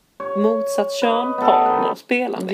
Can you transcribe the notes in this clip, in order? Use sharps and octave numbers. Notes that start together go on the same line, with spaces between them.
C#5
B4 D#5
B3 A4
D#3 B4